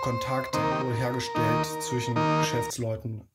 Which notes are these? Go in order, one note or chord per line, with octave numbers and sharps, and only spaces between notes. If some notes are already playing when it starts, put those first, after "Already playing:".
Already playing: C5
C3 D#3 A#3 D#4 C5
A#4
G4
A#4
D#2 D#3 A#3 D#4
D#2 D#3 A#3 D#4 A#4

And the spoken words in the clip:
Kontakt wohl hergestellt zwischen Geschäftsleuten